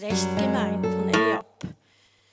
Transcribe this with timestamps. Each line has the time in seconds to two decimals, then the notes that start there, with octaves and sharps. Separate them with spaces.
0.10 F#2 F#3 G3
0.37 G#3
0.83 A4
1.13 A2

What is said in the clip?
recht gemein von Eliab.